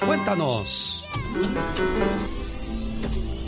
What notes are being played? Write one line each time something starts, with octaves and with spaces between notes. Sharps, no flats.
G3
F#3
E3
F#3
A3
G3